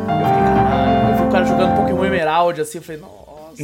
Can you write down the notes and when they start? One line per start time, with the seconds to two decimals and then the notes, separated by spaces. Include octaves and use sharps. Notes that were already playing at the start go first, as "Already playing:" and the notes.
Already playing: G2 A3
0.08 D#3 F5
0.24 C3 G5
0.40 C2 G5
0.55 A2 G5
0.71 C4 F5
0.87 A3 F5
1.02 A2
1.18 C4
1.34 A3
1.40 G5
1.49 D3 F5
1.65 F2 G5
1.81 C4
1.96 G3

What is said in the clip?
Eu fiquei, caralho, eu vi o cara jogando Pokémon Emerald, assim, eu falei, nossa.